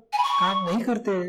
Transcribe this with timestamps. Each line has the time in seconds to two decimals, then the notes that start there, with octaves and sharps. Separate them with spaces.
0.13 G#5
0.18 B5
0.23 C#6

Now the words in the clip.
काम नहीं करते